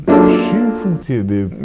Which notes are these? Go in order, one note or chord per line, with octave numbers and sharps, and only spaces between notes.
F#3 A#3 D4 F4 A4